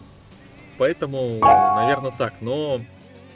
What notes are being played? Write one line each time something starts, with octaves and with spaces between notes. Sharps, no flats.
F5 F#5 G#5 C#6